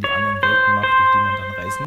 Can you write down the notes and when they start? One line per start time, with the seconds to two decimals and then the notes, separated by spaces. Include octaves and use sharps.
0.04 C#5
0.43 C5
0.83 C5